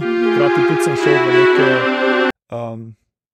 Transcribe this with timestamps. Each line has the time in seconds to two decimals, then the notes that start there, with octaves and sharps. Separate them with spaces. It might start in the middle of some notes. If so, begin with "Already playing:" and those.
Already playing: F4 G4
0.24 G#4
0.43 G#4
0.99 E4 F#4
1.27 E4 F#4
1.55 C4 D4 G4
2.01 G4
2.12 F#4